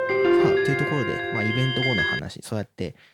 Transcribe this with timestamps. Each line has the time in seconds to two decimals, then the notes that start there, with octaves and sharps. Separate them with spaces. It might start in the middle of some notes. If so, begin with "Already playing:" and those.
Already playing: C5
0.09 G4 C7
0.24 F4 F7
0.40 G4 F7
0.57 G#6
0.71 C7
0.88 C7
1.03 C7
1.19 G#6
1.35 C7
1.50 G7
1.66 G7
1.83 C7
1.98 G#6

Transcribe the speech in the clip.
さあ、というところで、まあ、イベント後の話、そうやって